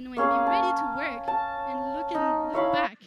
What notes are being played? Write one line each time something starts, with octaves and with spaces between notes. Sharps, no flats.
A#3 C#4 G#4 F5
A5
A5
D#4
E4 C#5 F5 B5